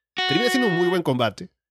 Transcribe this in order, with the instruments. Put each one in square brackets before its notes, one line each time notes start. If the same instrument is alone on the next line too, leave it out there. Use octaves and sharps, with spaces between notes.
[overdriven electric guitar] F#4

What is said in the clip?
termina siendo un muy buen combate,